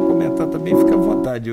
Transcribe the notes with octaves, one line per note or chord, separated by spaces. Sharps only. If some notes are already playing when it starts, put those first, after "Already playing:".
Already playing: F#3 C#4 E4
F#3 C#4 E4